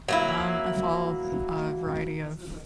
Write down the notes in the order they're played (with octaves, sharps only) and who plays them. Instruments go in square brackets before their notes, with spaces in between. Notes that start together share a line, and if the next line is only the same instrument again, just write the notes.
[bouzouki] F#3 A#3 E4